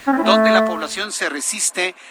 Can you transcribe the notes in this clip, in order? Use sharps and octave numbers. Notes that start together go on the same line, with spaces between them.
C#4
C4
E4
A3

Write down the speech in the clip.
donde la población se resiste